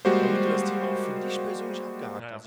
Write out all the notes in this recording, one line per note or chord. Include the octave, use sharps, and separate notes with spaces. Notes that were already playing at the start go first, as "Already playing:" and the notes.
G3 G#3 A#3 F#4 G4 C5